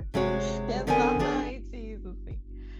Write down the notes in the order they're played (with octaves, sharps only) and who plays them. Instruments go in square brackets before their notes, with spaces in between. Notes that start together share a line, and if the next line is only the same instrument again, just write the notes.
[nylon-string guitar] C3 G#3 F#4 C#5
D3 B3 C4 A#4 B4 G#5
B3 D4 G#4